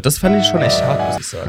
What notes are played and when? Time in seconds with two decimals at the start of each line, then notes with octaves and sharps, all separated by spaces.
0.24 G#2 E5 F#5
0.57 D#5
0.62 D#3 F#3 D5 E5
0.99 F#5 G#5